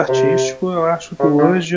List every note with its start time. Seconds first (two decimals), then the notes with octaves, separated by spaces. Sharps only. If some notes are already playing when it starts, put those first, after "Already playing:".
0.08 C3
1.20 C#3
1.38 D3